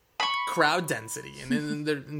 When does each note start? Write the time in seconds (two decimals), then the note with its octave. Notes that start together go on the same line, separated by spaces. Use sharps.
0.20 B5 C#6